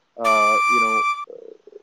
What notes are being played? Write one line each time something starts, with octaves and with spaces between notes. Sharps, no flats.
D6